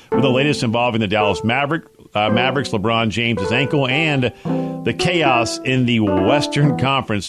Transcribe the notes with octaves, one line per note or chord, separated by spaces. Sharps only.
D3 A3 C4 A4
A4
F#3 B3 C5
B4
A4
B4
G4
E3 G3 C4
F#4
E4
D4
E4
D4
E3 B3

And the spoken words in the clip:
with the latest involving the Dallas Maverick, uh, Mavericks, LeBron James' ankle, and the chaos in the Western Conference.